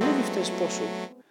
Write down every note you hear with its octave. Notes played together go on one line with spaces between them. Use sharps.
F#3 G#3 A3 B3 C4